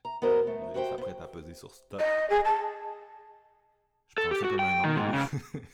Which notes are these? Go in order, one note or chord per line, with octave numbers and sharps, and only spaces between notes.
A#5
B3 F#4 A#4 C5 C#5 D#5
A3
F#4 G4 B4 C5 G5
B3 C5
D#5
G#4
A5
A4
G4
F#4
G5
D#3
G#2
C#3